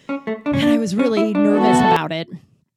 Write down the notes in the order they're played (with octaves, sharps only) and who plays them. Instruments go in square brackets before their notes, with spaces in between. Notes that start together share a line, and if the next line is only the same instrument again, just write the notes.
[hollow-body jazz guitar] C#4
A3
D4
C#4
D4
C#4
E4
D4
[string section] E3 B3 F#4 A4